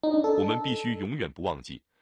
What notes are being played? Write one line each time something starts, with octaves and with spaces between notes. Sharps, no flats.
D#4
D4
A4